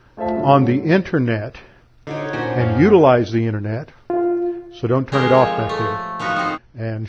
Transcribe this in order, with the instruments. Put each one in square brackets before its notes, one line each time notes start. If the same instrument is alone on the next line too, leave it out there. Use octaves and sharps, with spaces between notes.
[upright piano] A3 F4 C5 E5 A5
G#2 D3 F#3
[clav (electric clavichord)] D3 [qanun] D#4 F#4 C#5
[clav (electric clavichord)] A#2 C#4 F#4 [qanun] F#3 D4 C5
[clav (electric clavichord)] F#2 C#4 F5
[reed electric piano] F4
[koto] G#3 C4 G4 A#4
F3 C#5
A3
F3 B3 D#4 F#4
C4 D#4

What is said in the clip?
on the internet and utilize the internet. So don't turn it off back there. And